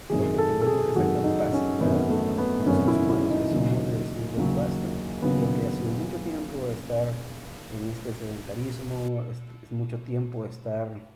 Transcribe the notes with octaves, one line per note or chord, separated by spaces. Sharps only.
G#1 F#2 D#3 F#3 G#4
A4
A4
G#4
G#1 F#2 D#3 F#3 F#4
D#4
C#4
G#1 F#2 D#3 F#3 B3
A3
B3
G#1 F#2 D#3 F#3 C#4
E4
E4
D#4
D#2 C#3 F#3
D#2 C#3 F#3
D#2 C#3 F#3 B3